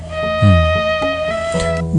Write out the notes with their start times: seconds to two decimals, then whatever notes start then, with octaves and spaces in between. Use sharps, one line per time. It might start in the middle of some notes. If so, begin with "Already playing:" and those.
0.13 D#5
1.30 E5